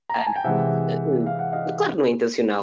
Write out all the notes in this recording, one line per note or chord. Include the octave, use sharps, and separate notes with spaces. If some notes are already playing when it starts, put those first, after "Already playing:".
A#5
A5
G#5
G5
C3 E3 G#3 E5 F#5
F5
F#5
D#5 F5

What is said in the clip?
Ah. Eh, Claro que não é intencional.